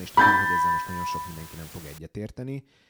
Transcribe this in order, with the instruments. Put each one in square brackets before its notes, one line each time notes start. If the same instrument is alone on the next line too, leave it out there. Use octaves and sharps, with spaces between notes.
[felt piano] B5 G6 A6